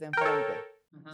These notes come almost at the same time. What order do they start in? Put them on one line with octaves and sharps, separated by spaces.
G5 A#4 C#5 A4